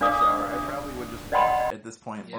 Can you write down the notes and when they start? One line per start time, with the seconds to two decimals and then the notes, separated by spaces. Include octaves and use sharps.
0.01 D4 D5 F5 D6 D#6
1.32 D5 D#5 F#5 G5 B5 C6